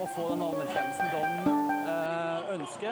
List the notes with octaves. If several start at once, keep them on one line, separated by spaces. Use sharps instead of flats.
G5
D4
C#5
G5
G5
G5
D4
G5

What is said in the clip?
å få den anerkjennelsen de ønske.